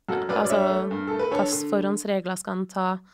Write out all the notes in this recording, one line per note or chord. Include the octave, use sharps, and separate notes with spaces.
F#2 F#4 A4
F#2 B4 D5
D5
G2 C#5 E5
A3
G2
A3 A4
B4
D3 A4 C#5
D3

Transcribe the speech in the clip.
altså Hvilke forhåndsregler skal en ta